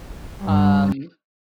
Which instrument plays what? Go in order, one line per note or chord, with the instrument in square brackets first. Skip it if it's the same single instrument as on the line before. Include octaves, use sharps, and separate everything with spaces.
[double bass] G2